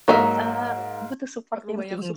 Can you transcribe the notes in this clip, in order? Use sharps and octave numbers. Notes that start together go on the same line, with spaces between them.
G#2 F#3 A#3 D#4 E5